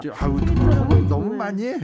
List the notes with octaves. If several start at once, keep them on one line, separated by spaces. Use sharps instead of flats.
C3 F#3
F1 C2
G1 F4
C#3
F#2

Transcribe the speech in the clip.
12번째. 아우, TV 토- 토론 너무 많이 해.